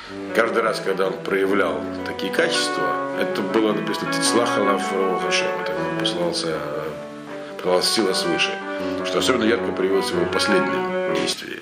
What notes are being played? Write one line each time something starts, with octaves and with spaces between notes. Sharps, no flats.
G2
F#3
G3
E3
G3
E3
E3
F#2
A3
F#2
B3
B3
D3
F#4
C#3
C#3
F#3
C#3
A3
E3
E3
C#4
B2
C#4
F#4
A3
F#4
F#3
A4
F#3
E3
A2
A2
E3
D3
D4
A3
D3
G3
G3
F#4
F#4
G3
G4
G3
D4
F#2
F#2
F#2
F#2
F#2
F#2
B3
F#2
C#4
F#3
F#3
F#3
E2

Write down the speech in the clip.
Каждый раз, когда он проявлял такие качества, это было написано Тицлахала Хашем. Это ему посылался, посылалась сила свыше. Что особенно ярко проявилось в его последнем действии.